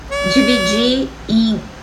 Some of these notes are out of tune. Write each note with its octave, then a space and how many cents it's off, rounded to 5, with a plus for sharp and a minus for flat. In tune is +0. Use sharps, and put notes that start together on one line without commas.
C#5 +45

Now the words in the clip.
dividi em,